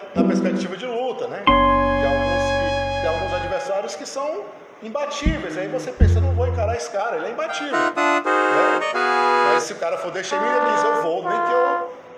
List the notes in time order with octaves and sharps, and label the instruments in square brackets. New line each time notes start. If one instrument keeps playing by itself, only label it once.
[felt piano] F#3 G3 B3 E4
[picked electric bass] F#1 B3 D4 [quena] C#5 [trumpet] G#5 [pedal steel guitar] C6
[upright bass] D#3
F2
[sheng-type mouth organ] F5 G5
D#4 F4 A#4 E5 F#5 A#5
D4 F4 E5 F#5 A5 D#6
D#4 F#4 G#4 A#4 C5
D5 D#5 A#5 C#6
B3 F#4 G#4 B4 F5 G#5
[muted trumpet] D4
F4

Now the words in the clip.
na perspectiva de luta, né? De alguns que tem alguns adversários que são imbatíveis. Aí você pensa, não vou encarar esse cara, ele é imbatível, né? Mas se o cara for destemido, ele diz, eu vou, nem que eu